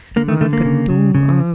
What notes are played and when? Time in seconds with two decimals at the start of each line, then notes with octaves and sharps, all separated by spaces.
0.16 D3 A#3
0.28 A3
0.41 D3 A3
0.53 A#3
0.65 C#3
0.90 C#3
1.15 C#3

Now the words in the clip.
kad tu